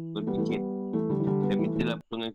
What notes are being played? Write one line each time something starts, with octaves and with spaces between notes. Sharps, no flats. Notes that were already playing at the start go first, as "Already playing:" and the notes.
Already playing: E3
A3
G3 B3
E3 A3
G3 B3
E3 A3
D3 G3
E3
D3 G3
G3 B3
E3 A3
E3 A3